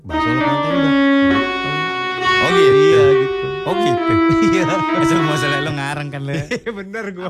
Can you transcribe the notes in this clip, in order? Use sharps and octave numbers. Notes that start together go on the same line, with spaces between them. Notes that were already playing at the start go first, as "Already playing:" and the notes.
D#4
D4
C#4
F#4
F#4
G4
F#4
F4
E4
D#4
E4
F#4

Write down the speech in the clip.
Bakso lapangan tembak. Gitu. Oh gitu. Iya gitu. Oh gitu. Iya. Asal masalah lo ngarang kan lo. Bener gua.